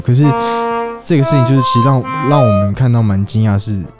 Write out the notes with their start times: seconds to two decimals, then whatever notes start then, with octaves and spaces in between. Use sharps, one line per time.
0.23 A#3
1.20 E4
1.57 C5
2.02 C4
2.30 D#5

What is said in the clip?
可是这个事情就是其实让让我们看到蛮惊讶是。